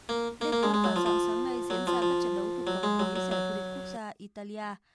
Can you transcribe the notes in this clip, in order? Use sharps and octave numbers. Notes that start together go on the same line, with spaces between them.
A#3
A#3
A#3
G#3
G#3
F#3
F3
F3
F#3
F3
F3
F#3
G#3
F#3
F#3
F#3